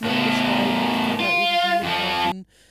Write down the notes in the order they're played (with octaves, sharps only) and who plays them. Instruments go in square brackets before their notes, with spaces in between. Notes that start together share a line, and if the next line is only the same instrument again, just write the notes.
[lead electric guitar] A2 B3
F4
F2 F3